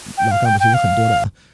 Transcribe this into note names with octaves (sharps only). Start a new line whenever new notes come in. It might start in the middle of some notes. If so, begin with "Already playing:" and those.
G5
F5
G5
G5
F5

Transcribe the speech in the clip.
老干部其实很多的啊。